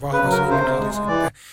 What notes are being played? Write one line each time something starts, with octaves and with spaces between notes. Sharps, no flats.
C#3 B4
F#3
A#4
C#3
C3 C5
C3
G#3
G#3
E3 D5